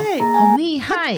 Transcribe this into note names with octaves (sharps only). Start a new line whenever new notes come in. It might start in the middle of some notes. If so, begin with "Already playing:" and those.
A#3 D#4 G#4 A#5
G#5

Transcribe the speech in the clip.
对，好厉害。